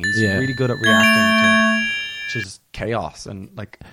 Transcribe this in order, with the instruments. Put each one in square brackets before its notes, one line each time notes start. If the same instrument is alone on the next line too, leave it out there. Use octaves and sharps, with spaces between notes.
[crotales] A6
[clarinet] A3 [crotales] G#6 G7
[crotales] D7 F7
G#6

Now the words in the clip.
He's Yeah. really good at reacting to just chaos and like